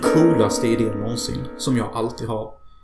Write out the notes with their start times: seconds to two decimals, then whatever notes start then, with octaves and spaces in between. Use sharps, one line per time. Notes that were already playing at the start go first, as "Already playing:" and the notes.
0.03 A#3 B3 C#4 D#4 A4 A#4